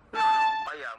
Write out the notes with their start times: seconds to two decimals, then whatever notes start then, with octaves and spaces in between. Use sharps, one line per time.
0.16 A5